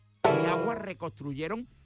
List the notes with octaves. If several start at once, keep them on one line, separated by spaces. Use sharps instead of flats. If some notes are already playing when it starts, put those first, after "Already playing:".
C#3 E3 F#3 G3 E4 A4 A#4